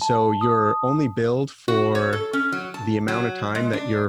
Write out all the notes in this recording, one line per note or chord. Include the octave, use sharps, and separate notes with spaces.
A5
D#6
F#4
C#5
A4
C#4
F#3
A5
F#3
G#3
D4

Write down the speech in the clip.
so you're only billed for the amount of time that your